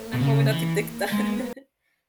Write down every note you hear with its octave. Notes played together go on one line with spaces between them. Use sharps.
B2
C#3 D#4
E3
A#3
G#3 B3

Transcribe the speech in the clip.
una joven arquitecta.